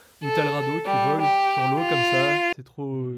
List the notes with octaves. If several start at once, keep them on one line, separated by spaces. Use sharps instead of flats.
A4
G3
G4
F4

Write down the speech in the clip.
où t'as le radeau qui vogue sur l'eau comme ça. C'est trop.